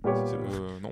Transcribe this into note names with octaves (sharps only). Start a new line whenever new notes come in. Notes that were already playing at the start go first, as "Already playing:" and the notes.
A#2 G3 B3 G4 C#5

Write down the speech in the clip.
c'est- euh, non.